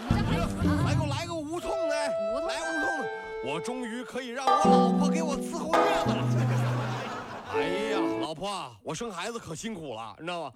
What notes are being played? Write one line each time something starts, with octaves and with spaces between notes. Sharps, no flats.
E1 A2 E3 A#3
G2
F2 F3 D4
G#2 C3
E5
G5
A4
G4 D#5 A5
F#3 G#3 B3
C#3 E3 D#4
B2 A3
C#4 A4
E4